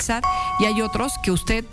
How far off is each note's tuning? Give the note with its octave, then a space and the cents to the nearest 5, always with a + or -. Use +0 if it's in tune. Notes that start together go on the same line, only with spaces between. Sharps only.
F#5 +5 C#6 +0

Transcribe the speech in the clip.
SAT, y hay otros que usted,